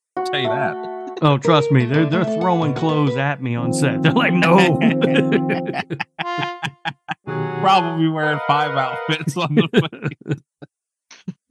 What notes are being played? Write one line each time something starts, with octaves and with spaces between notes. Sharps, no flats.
F#4
A3
A#4
A3
D3
A3
A4
F#5
B2
F#4
B3
B4
D#3 F3 C4
F4
B2 D#3 F#3 G4 G#4
A5
A#4 B4 D#5 F5 F#5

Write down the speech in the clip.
tell you that. Oh, trust me, they're they're throwing clothes at me on set. They're like, no. Probably wearing five outfits on the